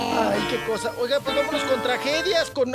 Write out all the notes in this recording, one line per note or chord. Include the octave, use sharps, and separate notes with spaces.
D#4
D3 F4 A#4
A#4
C4 D#4 A4
A2 C#4 A4
C5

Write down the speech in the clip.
Ay, qué cosa. Oiga, pues vámonos con tragedias, con...